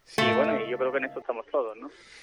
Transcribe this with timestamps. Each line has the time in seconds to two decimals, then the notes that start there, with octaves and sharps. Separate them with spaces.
0.18 A3 F5
0.28 E5
0.37 D#5
0.47 E5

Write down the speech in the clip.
Y bueno y yo creo que en eso estamos todos no